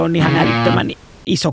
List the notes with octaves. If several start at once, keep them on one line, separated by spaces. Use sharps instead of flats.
F2
C#3
E3
A#2